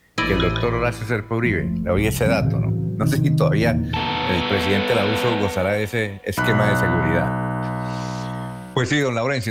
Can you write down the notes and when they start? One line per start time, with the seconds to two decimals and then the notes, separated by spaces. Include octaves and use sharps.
0.18 A1 E4 D5 D#5
1.43 F#1 F3 A3
1.97 C2
2.24 C#3 F#3 G3 C4
2.42 A2 C#3 E3 F#3
3.01 C3 D#3
3.61 E2 A#2 E3
3.94 B3 A4
6.37 B1 B5 F#6